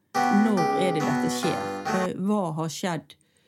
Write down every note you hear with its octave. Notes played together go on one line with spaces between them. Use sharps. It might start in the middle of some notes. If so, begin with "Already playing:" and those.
B2 F#3 B3 G4
C#2 G4
B2 F#3 B3
G2 F4
D#3 F#3 A3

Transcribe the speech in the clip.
Når er det dette skjer? Eh, hva har skjedd